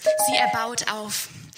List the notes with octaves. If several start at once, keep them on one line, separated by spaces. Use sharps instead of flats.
D#5
G#5
F#5
G#5
F#5